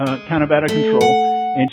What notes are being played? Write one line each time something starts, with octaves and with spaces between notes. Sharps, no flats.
G#3
A3
F#5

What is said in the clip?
uh kind of out of control. And